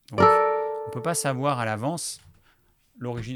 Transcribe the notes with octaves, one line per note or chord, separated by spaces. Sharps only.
A4 A#4 D5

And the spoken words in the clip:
Donc, on ne peut pas savoir à l'avance l'origine.